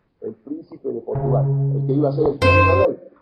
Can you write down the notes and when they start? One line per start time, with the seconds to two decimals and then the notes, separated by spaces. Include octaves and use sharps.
1.15 C#3
2.42 F#2 C5